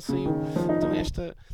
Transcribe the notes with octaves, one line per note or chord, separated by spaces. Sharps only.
C#3
D#3
F3
D#4
D#4